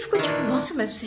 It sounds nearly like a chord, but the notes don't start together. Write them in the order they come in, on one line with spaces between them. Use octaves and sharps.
E3 D#3 D4 A#2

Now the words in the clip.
ficou tipo: Nossa, mas você